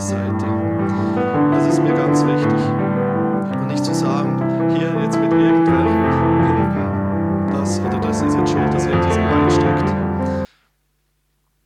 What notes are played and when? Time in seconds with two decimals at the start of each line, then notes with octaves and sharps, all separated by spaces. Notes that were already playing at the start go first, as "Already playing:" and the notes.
Already playing: G2
0.08 G3
0.26 A2
0.43 A2
0.62 E3
0.79 G3
0.98 A2
1.16 B3
1.34 D3
1.52 E4
1.70 F3
1.89 B3
2.06 D3
2.24 B3
2.42 A2
2.61 A2
2.79 G3
2.96 B3
3.14 A2
3.33 G3
3.51 C3
3.69 D4
3.87 E3
4.05 G3
4.23 C3
4.41 E4
4.60 E3
4.77 E3
4.95 A3
5.13 E4
5.31 E3
5.49 E3
5.67 F2
5.86 A3
6.04 C3
6.21 E3
6.39 F2
6.58 G3
6.76 G2
6.93 G2
7.11 E3
7.30 G3
7.48 G2
7.67 F3
7.84 D2
8.02 A3
8.20 D3
8.38 F3
8.57 D2
8.75 F3
8.93 F2
9.10 A3
9.29 D3
9.47 F3
9.65 F2
9.83 G3
10.01 F2
10.19 C4